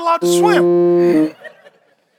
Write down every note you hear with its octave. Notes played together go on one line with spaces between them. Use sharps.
F3
D#3